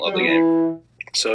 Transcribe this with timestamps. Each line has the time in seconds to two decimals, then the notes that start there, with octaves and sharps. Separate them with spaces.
0.06 G3
0.13 F#3
0.20 B3
0.27 E3